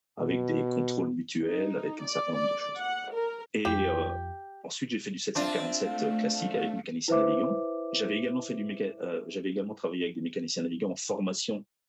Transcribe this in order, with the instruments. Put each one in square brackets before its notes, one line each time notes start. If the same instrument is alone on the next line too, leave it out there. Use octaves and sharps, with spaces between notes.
[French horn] B2
[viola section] D#4
D5
D5
F#5
A#4
[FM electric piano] F2 F4 [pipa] G4
[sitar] C4 D4 F4 [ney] E5
[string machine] A3 [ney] F5
[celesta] E4 B4 C5 E5 D6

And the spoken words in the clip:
avec des contrôles mutuels, avec un certain nombre de choses. Et euh, ensuite j'ai fait du 747 classique avec mécanicien navigant. J'avais également fait du méca... euh, j'avais également travaillé avec des mécaniciens navigants en formation